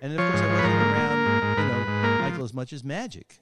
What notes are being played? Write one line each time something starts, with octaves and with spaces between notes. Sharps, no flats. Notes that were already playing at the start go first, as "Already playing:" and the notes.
F3 C#5
G#2
F3
B4
G#2 A#4
A#3
A#3
A#3
G#2
G#2
G#2 B4
G#2
G#2
A#3 A#4
F3